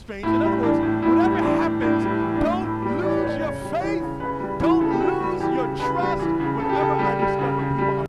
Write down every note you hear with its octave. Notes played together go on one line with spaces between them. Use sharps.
A2 E4
G3
E3 D4
A2
A2 E4
G3
E4
E3 D4
A2
A2 D4
G3
E4
E3
D4
A2
A2 E4
G3
E3 D5
C#5
B4
A2 C#5
C#3 C#5
G3
E3 C#5
C#3
C#3 B4
G3
E3 E4
C#3 A4
G4
C#3 F#4
G3
E3 G4
C#3
C#3 B4
G3
E3
C#3
C#3 A4
G4
C#3 A4
G3 G4
G3
C#3
C#3
G3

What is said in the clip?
strange. In other words, whatever happens, don't lose your faith. Don't lose your trust. Whenever I discover people are